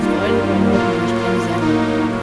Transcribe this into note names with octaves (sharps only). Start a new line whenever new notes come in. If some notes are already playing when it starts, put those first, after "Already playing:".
Already playing: G2 D#3 G3 A#3 F4
A2 F#3 A#3 F4
F4
D#4